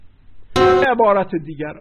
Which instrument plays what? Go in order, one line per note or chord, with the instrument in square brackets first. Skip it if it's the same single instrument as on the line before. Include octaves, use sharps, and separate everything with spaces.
[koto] C4 [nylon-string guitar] F#4